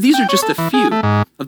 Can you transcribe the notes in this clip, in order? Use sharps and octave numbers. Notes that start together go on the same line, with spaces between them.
G5
C#5
A4
E3
G#4
A3
G#2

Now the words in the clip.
These are just a few of